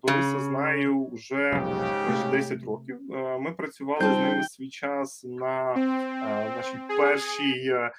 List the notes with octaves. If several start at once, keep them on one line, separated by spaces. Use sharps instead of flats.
C#3
F1 B1 G#2 C#3 G4
C3 A3
G3 C4 D#4 F4 G5 A5 G6
C4
G#4